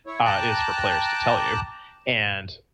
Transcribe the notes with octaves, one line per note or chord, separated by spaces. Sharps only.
E4 C#5
G5 A5 A#5 D6 F#6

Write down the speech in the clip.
uh, is for players to tell you. And